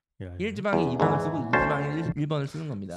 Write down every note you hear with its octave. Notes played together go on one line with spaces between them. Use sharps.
E2
E2 G#2 E3
D2 C#4 C5 A5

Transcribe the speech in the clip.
야, 1지방에 2번을 쓰고 2지방에 1, 번을 쓰는 겁니다.